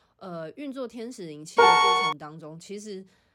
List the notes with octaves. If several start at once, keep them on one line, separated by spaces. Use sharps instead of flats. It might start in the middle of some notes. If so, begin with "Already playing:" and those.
A#4 F#5 A5 C#6